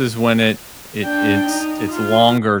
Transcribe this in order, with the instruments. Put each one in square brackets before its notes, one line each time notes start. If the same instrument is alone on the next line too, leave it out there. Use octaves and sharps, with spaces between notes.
[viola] D4 G5
D#4
F4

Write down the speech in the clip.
is when it it it's it's longer